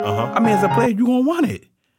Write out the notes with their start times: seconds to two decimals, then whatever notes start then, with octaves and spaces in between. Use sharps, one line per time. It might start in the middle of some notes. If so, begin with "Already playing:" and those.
Already playing: G#3 F5
0.18 C#4
0.44 C#2 G#5
0.70 C#3 A#5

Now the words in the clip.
Uh-huh. I mean, as a player, you gonna want it.